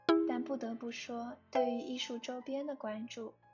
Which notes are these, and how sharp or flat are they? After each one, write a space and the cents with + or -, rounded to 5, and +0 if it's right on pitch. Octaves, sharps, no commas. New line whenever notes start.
E4 +0 G#4 -35
B4 +25 E5 +0 G5 +0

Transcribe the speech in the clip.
但不得不说，对于艺术周边的关注，